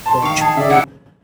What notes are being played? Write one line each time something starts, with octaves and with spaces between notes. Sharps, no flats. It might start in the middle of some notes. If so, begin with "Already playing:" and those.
A5 C6
D#3 F5 C#6
G#4 A5
D5 E5
E4 F#5